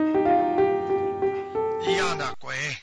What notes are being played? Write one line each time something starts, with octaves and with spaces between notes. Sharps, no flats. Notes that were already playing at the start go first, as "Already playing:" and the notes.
Already playing: D#4
G4
F4
G4
G4
G4
A4
G4